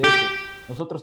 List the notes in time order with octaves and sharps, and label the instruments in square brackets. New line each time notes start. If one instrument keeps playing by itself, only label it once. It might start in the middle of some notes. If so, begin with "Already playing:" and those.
[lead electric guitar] G4